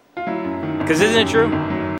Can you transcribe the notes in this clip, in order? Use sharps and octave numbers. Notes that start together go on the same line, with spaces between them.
F4
F#3 E4
F#2
D#3
G1
F#3 G4
F#2
D#3
G1
F#3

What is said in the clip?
Because isn't it true?